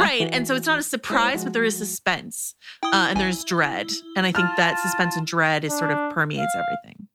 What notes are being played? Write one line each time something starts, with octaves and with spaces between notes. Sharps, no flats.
E3 F#4
G#3 E4 C5 C#5
F3 G#3 F#4
E4 G5 D#6 G7
A1 G#5
F4 A5 F6
D4
F5